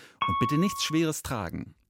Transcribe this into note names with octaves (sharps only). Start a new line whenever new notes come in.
C#6